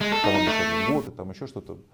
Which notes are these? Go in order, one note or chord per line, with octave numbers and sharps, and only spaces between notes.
G#3
A4
D#4
D#4
A3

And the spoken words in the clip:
там обещать льготы, там еще что-то.